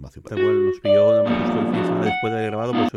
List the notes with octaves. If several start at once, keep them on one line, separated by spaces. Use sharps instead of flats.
F#4
D5
A#2 D3 F3 G3 B3
F3 A3 D4 F#4
F#5
B3 D#4 F4 E5 F#5